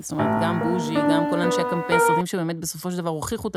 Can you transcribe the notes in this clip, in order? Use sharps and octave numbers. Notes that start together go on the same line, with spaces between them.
A1
A#3
D4
B3
A#4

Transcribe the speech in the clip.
זאת אומרת, גם בוז'י, גם כל אנשי הקמפיין, סרטים שבאמת בסופו של דבר הוכיחו את